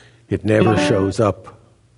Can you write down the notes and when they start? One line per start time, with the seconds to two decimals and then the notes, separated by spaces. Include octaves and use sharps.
0.61 F#3
0.67 F#4
0.72 F3
0.77 D4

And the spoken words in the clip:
it never shows up